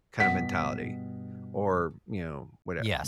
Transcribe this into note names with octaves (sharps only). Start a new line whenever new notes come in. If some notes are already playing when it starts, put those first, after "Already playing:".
G2 B2 F#5 B6